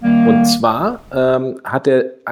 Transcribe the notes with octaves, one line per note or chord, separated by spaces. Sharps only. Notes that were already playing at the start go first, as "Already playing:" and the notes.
D#3 G3 A#3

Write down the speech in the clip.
Und zwar ähm, hat er